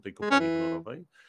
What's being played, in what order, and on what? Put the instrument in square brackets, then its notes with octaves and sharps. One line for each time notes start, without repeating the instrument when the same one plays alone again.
[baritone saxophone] G#3
C#4
E3